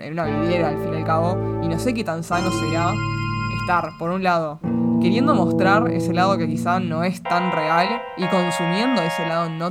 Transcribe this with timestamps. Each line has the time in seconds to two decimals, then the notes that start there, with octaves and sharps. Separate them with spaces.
0.23 A1 A2 G4 A4 D5
2.30 G1 A2 C6 F6 D#7
4.64 F2 A#2 E3 A#3
7.25 B4 C5 E5 F5 G5 A#5
8.22 C#5 D#5 F5 G#5 A#5 C#6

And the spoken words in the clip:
en una vidriera al fin y al cabo y no sé qué tan sano será estar, por un lado, queriendo mostrar ese lado que quizá no es tan real y consumiendo ese lado no